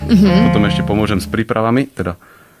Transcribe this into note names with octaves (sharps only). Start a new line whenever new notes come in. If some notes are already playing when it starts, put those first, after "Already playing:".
Already playing: D#2 D3 G#3
F3